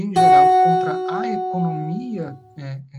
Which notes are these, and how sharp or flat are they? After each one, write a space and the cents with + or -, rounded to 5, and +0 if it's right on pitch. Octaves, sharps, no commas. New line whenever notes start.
F#4 +0